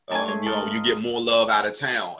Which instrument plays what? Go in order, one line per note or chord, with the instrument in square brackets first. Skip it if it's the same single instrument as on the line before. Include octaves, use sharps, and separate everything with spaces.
[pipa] D#3 G#5 [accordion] A3 [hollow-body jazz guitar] A5
[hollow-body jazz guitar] G#3 G#4 [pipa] C#5
[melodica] F4 A#4 D#5 [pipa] A5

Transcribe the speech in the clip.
Um, you know, you get more love out of town.